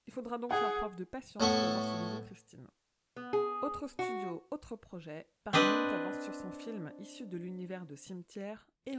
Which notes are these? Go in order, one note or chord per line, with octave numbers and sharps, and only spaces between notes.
G#4 F#5
A2 B3 A4 C#6
B3
G#4
F#4
C4 D4 B4 D#5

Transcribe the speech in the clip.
Il faudra donc faire preuve de patience pour voir ce nouveau Christine. Autre studio, autre projet, Paramount avance sur son film issu de l'univers de Cimetière et